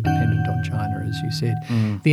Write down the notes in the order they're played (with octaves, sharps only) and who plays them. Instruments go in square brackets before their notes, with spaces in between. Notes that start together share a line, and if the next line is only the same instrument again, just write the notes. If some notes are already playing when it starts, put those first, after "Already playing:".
[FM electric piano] F#2 D#3 C#4 F#5 G6